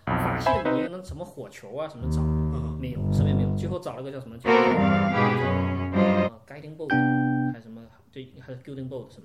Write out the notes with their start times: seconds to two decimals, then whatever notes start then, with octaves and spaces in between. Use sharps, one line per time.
0.07 B1 F2
0.46 C5 E5 G#5 B5
0.65 C4 D#4 B4
2.02 D#2
2.95 G1
4.45 A#3 B3 F#4 A4 A#4 C5
4.75 E2 G2 C4 F5
5.13 G#2 B2 G4 G#4 B4
5.42 F#2 C#4
5.93 G2 F#3 G3 F4 C5 D#5
6.90 C3 B3 D4 G5 G6